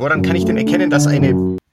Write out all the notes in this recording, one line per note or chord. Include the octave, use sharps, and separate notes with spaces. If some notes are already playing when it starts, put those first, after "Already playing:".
F#2
A3
D4
D3
F#2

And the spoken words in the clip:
Woran kann ich denn erkennen, dass eine